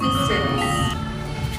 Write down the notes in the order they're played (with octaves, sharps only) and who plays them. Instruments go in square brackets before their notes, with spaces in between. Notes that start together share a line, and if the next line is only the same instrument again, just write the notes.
[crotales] C#6 D#6 G7
[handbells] C4 C#5 D6 [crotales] E6
[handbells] C4 G#4 A6 [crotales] A#6
[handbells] B3 C4 F4
[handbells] F5 G5 [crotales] B6 F7
[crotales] D#6 F#7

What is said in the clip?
distance.